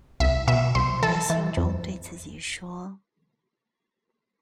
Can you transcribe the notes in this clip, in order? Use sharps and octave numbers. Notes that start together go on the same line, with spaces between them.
C2 E5
B2 E5
C2 C5
E3 A4
E3
F2